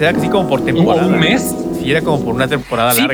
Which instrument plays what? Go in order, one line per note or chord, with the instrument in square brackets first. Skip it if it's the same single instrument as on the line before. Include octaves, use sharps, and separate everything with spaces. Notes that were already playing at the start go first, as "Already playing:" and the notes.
Already playing: [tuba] G2 [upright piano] E3
[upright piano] A3 C4 D#4 F#4
[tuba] F#2 [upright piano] E3
[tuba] F2 [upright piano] G3 B3 D#4
[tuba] F2 [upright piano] E3
[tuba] F#2 [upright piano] G3 B3 D#4